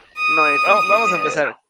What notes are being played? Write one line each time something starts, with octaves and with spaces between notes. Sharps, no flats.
D#6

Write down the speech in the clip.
no es. Vamos, a empezar.